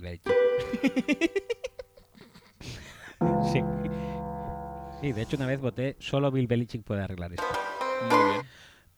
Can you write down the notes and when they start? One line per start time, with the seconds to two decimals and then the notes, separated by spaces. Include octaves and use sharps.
0.26 G4 B4
3.21 C#2 E3
7.38 F3 B3
7.54 G3
7.81 C4
8.10 D4 B4 F#5 C6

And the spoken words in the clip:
Belichick. sí. Sí, de hecho una vez voté solo Bill Belichick puede arreglar esto. Muy bien.